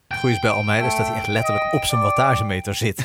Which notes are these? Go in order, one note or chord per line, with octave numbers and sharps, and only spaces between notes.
G5
A3
D#5
D5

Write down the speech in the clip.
Het goede is bij Almeida is dat hij echt letterlijk op zijn wattagemeter zit.